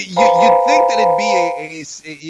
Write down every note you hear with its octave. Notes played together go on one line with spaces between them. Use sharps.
B4 C5 F5 G#5 A#5 B5